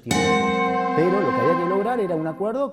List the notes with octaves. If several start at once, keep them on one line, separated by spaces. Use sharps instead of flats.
F#3 G#3 C4 A#4 C5 F#5